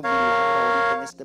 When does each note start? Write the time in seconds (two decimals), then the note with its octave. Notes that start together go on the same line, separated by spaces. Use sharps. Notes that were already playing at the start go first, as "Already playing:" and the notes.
0.04 A#4 C#5 F5